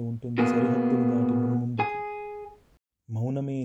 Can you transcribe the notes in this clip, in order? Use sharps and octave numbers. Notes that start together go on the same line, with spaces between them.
B2 A#3 B3 G#4
G#4 G#5